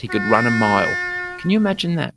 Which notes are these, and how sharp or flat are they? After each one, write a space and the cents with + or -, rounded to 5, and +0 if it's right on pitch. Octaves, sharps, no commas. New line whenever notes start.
F4 +45